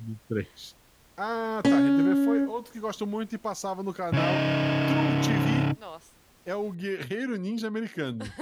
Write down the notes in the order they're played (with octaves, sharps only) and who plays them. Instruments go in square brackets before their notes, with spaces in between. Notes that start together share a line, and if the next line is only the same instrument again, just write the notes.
[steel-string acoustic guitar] C#4
[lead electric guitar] C#3 D#4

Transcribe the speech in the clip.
de 3. Ah, tá. Rede TV foi outro que gosto muito e passava no canal True TV. Nossa. É o Guerreiro Ninja Americano.